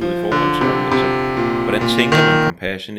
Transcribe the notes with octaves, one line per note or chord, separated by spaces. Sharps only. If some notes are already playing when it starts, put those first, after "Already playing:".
F3
D3
C3
C3
A#2
A#2
D#3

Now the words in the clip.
ud i forhold til, altså, hvordan tænker man compassion